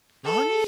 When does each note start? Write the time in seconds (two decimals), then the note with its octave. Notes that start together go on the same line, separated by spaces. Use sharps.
0.25 A4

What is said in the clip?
何、